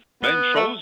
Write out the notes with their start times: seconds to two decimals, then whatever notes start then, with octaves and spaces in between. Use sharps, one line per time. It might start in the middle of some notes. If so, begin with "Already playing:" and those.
0.23 B3
0.56 A3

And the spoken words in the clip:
même chose.